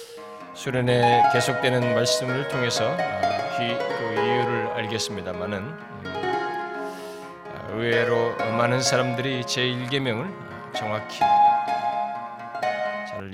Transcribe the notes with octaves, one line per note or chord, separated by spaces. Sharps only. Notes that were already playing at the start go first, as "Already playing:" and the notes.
Already playing: A#4
G#2
F2
C#3
G#3
G#5
F2 F#5
F5
F2 B4 D#5
C#3
G#3 B4 D#5
F2
A#2 A#4 C#5
F3 B4 D#5
G#3 C#5 F5
A#2 D#5 F#5
A#2 F5
D#5
C#5 F5
F3
G#3 C#5
B4
A#2 A#4 C#5
G#3 G#4 B4
G#3
A#2
A#2
G#3
G#3
A#2
A#2
F#2 A#4
G#4
F#4
F3 F4 G#4
G#3
F#2
F#2
F3
G#3
F#2
A#2 B4 D#5
F3
G#3 C#5 F5
A#2
A#2 C#5 F5
F3
G#3
A#2
A#2
F3
G#3
A#2
A#2 D#5 F#5
F3
G#3 F5 G#5
A#2
G#3 F5 G#5
G#3
A#2
A#2
F5
G#3 D#5 F#5
G#3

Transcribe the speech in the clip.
수련회 계속되는 말씀을 통해서 아, 그 이유를 알겠습니다만은 음, 아, 의외로 많은 사람들이 제 1계명을 아, 정확히 잘